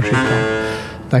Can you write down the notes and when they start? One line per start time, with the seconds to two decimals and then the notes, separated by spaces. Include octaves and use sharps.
0.02 G#2
0.13 C3
0.24 A2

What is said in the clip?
å skyte ham. Det